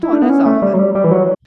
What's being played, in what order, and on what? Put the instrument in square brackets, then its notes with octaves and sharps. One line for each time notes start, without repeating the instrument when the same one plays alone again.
[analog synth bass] E4
D4
B3
C#4
A3
G3
F#3
G3
G3
E3
F#3